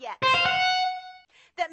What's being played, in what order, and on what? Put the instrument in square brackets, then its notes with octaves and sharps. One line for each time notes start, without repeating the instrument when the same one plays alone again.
[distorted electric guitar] C5
F5
F#5